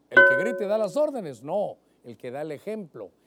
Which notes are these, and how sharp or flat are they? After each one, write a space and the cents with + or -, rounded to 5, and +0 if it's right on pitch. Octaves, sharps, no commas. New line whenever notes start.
F#4 -20 C#5 +0